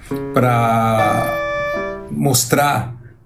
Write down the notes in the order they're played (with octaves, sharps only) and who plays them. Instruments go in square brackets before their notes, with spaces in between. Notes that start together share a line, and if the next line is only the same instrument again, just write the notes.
[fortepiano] C#3
[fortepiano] E3 [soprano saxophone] D5
[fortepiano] G3 E4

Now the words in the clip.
para mostrar